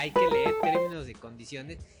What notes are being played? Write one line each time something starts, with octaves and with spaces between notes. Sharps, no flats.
B4
A#4
A4
G5
C5